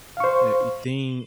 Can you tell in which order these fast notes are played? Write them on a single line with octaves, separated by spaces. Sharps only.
F5 C#6 C5